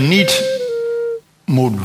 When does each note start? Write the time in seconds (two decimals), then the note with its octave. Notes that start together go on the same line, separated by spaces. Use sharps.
0.17 C5
0.59 B4
0.68 A#4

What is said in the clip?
niet moet